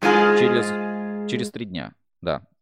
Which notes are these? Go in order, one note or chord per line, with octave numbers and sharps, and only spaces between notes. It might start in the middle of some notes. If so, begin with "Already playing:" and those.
G#2 G#3 B3 F4 G#4